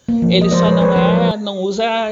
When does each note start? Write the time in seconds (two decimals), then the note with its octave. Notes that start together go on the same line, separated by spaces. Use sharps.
0.09 A#3
0.22 F3
0.38 A#3 D#5
0.51 G#3 C5 D5
0.66 G#3 B4 C#5
0.81 G#3 B4 C#5
0.96 F3 A#4 C5
1.10 F#3